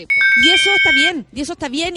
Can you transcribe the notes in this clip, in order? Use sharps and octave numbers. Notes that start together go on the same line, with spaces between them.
C#7
G6
C#7
G7
D7